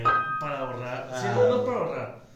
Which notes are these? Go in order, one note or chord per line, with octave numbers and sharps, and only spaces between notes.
D#6 G6
B4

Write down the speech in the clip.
era para ahorrar. Sí, Ah. no para ahorrar.